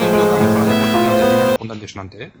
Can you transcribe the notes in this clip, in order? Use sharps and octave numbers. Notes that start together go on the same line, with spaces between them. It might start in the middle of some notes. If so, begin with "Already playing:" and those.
Already playing: A2 F3 G#3 C5
G#3
A2
B3 E5
F4
C5
B3